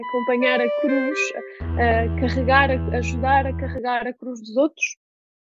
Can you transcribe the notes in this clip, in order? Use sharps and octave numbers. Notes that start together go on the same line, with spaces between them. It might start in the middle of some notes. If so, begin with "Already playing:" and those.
B5
D5
C5
G4
E2 E3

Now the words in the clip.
acompanhar a cruz, uh, carregar, ajudar a carregar a cruz dos outros,